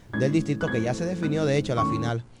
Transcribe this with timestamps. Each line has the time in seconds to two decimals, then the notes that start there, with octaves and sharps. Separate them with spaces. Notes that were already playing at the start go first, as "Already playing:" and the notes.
0.13 A2 E3 G#3 C#4 G#6
0.61 F#6
0.67 F#2 E3 A3 C4 G#6
1.22 G#2 E3 C4 D#4 F#6
1.77 E2 D#3 A3 C#4 C#6